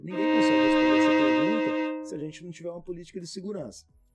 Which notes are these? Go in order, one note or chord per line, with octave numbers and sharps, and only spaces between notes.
D#4 C5